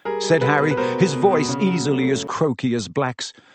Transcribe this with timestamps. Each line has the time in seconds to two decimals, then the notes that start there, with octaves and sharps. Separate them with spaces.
0.05 G3 G#4 A#4
0.23 G3
0.41 G3 A4 B4
0.59 B2
0.71 B4
0.77 B2 A#4 C5
0.95 B2
1.12 B2
1.30 B2
1.49 C#3
1.67 F#3
1.85 A3
2.02 A3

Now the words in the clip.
said Harry, his voice easily as croaky as Black's.